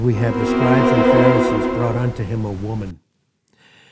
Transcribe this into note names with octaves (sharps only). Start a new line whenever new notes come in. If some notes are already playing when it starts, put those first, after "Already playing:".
B3 C4 E4 F#4 A#4 C5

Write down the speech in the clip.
we have the scribes and Pharisees brought unto him a woman